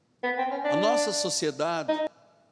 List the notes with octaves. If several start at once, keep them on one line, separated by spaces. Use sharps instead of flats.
B3
C4
C#4
D4
D#4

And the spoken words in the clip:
A nossa sociedade